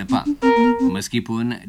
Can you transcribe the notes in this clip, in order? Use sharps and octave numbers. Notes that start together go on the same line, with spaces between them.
C4
D4
C4 A#4
A#3
B3
C4